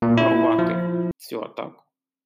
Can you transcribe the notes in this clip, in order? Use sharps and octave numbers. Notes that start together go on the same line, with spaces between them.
A#2
E4
F3